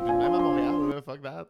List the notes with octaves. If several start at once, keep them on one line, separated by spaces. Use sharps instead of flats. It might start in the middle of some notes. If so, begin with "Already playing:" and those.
Already playing: F3 C4
D3 G#5
D4 C6
D3 C6
D3
C6